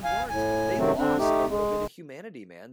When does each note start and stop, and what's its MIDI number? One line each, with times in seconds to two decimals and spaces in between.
0.04 0.22 77
0.04 0.22 80
0.30 0.77 45
0.30 0.77 80
0.77 0.92 42
0.77 0.92 48
0.77 0.92 51
0.77 0.92 54
0.77 0.92 57
0.77 0.92 60
0.98 1.17 50
0.98 1.17 60
0.98 1.17 62
1.18 1.45 57
1.18 1.45 63
1.18 1.45 67
1.48 1.85 56